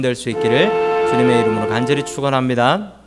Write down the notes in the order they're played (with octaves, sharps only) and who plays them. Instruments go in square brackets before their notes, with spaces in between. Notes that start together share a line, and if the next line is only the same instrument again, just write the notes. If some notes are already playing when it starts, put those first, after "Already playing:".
[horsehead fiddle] F4 A4